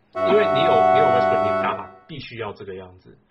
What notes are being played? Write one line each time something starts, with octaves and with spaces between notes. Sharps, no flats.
G2 F#4 E5 F#5